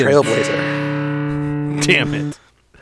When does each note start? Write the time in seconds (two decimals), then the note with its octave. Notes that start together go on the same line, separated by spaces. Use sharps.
0.23 D3 C#5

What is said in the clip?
trailblazer. Damn it.